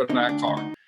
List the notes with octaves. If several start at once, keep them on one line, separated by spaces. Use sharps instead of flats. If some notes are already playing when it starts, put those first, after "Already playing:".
D3 D#4
D2 D4
D2
D#4